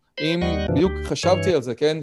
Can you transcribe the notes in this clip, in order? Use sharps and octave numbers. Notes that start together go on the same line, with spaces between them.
C5 B5 C6
D#2 G3 D#5 F#5 C#6
F#2 B2 E3 F3 D4
D2 G4
G2 E3 C#5